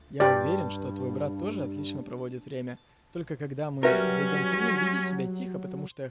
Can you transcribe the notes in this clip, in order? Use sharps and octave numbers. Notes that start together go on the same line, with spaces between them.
G2 G4 D5
F#3 G3 C#4 F#4 A#4 B4 E5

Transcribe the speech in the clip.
Я уверен, что твой брат тоже отлично проводит время. Только когда мы зайдем ко мне, веди себя тихо, потому что